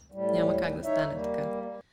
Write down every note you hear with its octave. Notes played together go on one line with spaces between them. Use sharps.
A2 G3
D#4 C#5 E5
G3 A#3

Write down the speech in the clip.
Няма как да стане така.